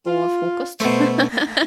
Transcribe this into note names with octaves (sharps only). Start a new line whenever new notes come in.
F4
B2 A3 C5